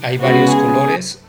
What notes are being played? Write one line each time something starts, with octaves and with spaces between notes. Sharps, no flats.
C#3 G#3 B3 F#4
G#4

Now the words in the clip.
hay varios colores,